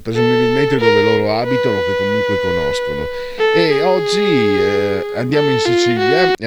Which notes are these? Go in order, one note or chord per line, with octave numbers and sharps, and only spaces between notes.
A4
A#4
B4
A4
G#4
A4
F4
F#4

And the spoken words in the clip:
presumibilmente dove loro abitano, che comunque conoscono. E oggi eh, andiamo in Sicilia e